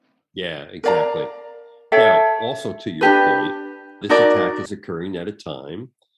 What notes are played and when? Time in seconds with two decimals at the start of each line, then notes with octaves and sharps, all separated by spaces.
0.84 A#4 D5 F5 A#5
1.92 A4 C#5 E5 G5
3.01 D4 G4 B4
4.09 D#4 F#4 A#4 D5